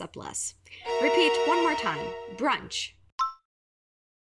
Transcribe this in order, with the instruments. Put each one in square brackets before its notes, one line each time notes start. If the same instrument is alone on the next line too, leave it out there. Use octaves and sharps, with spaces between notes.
[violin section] F#4 A#4 E5 A#5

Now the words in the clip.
a plus. Repeat one more time brunch.